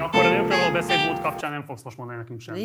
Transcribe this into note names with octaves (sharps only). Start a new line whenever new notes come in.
C#2 C3 F3 A#3 A4
G#4
G4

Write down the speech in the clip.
Akkor a nőkről való beszédmód kapcsán nem fogsz most mondani nekünk semmit.